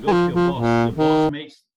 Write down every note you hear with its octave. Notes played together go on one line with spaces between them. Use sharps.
G#3
F3
F3
A#2
D#3